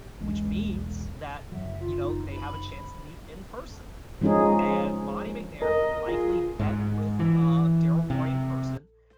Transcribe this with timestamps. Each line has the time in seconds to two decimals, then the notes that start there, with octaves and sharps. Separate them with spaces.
0.21 E1 B1 G#3
1.52 F#1 F#3 E5
1.81 F4
2.04 D#4
2.31 B5
4.21 F3 G#3 C#4 D#4 G#4
5.62 A#4 D#5
6.05 F4 G#4
6.60 G#2
7.19 E3
8.10 C3